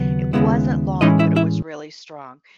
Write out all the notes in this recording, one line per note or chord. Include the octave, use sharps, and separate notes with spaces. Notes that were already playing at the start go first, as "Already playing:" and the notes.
Already playing: D#2 C#3 F#3 B3
D#2 C#3 G#3 B3 E4
A2 E3 G#3 C#4 D#4 E4 D#5
E4 E5
E4 E5